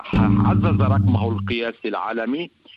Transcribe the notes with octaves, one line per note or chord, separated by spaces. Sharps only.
A1 G2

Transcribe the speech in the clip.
عزز رقمه القياسي العالمي.